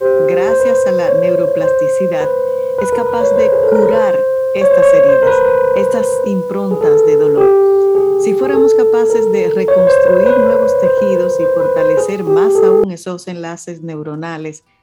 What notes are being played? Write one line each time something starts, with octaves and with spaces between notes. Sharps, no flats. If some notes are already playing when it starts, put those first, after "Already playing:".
Already playing: G4 C5
C5
B4
C5
C#5
C5
B4
B4
A#4
B4
C#5
C5
G#4
A4
A#4
B4
C5
C#5
C5
C#5
C5
A#4
B4
B4
G#4
A4
G4
G#4
G#4
A4
A#4
C#5
B4
C5
B4
B4
C5
B4
A#4
C5
B4
C5
G#4
G4
A4